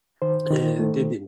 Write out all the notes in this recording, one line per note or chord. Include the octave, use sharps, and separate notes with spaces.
D#3 C5
D#3
A3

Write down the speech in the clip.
e, dediğim